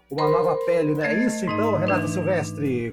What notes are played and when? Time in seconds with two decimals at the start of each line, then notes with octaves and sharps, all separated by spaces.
0.18 A#4 C5 B5 C6
1.01 A3 D#5 G#6 A6
1.48 G#2 D#4 D#5
1.87 E3 D4 B4